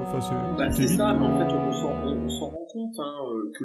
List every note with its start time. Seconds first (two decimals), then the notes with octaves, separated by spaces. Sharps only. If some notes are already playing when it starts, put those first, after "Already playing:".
Already playing: F#3 B3
0.14 E2
0.47 D#2 D#4
0.58 C#4
0.67 B3
0.77 C#3 C#4
1.09 C#4
1.14 E3 B3
1.47 D#2
1.81 D#2 B3
1.90 G#3